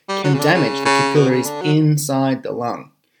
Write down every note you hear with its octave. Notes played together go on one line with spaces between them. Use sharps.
G3
F#3
C#3
D3
C#3
C#3
B2
C#3
D3
F#3